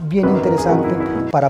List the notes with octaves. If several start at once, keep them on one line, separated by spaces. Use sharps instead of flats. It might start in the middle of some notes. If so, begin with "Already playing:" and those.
G#1 F#2 D#3 F#3 B4
A#4
A#4
G#4
G#1 F#2 D#3 F#3 F#4
E4
E4
B2 F#3 E4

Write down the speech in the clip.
bien interesante para